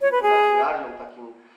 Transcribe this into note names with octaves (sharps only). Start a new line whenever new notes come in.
C#5
B4
G#4